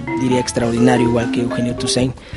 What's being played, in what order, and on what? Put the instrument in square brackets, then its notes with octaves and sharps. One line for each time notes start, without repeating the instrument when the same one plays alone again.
[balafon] E4
A5
A4
E4
C4
D#5
G4